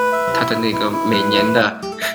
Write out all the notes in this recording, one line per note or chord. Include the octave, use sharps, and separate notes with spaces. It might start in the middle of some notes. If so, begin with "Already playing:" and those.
Already playing: B4
E5
E4
E4
E4
E4
B4
E4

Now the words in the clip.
它的那个每年的